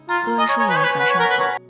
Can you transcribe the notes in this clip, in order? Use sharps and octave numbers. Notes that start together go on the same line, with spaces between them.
F4 A#5
D#5 G#5
C#5
C#5
B4
C#5
B4
B4 F#5
C#5
A#4
B4
C#5